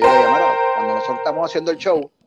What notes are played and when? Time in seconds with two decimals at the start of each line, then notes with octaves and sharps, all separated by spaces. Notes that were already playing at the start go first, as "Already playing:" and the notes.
0.02 A#4 C5 G5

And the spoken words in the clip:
Yo le dije, mira, cuando nosotros estamos haciendo el show,